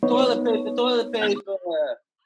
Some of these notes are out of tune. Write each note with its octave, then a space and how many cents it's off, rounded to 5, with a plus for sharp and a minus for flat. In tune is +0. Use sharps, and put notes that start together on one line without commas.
B3 +0 D#4 +0 C#5 +0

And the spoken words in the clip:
toilet paper, toilet paper.